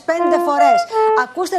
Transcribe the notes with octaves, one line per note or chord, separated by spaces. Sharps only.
F4
F5
A4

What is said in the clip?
πέντε φορές. Ακούστε